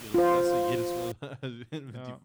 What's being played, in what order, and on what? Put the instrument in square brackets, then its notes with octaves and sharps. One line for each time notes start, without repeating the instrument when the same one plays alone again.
[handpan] F4 C5